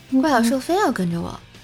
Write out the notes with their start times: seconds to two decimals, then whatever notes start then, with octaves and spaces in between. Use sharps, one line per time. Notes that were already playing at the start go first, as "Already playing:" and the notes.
0.12 C4
0.35 A#3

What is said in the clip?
怪小兽非要跟着我。